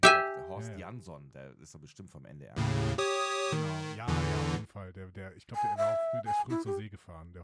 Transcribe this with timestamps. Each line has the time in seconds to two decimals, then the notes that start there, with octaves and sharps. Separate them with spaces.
0.03 G4 E5 G#5
2.56 D#2 A2 C#3
2.98 G4 C#5 D#6
3.52 D#3
4.08 E2 D3 E3
5.55 G#5
5.77 E5
6.26 G#5
6.50 E4
6.66 G4